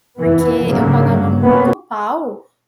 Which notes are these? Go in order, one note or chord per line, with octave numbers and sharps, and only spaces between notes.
F1 E3 B3
D2 G#2 C#3 F#3 A#3
G2 F#3
C3 A#3 B3 C#4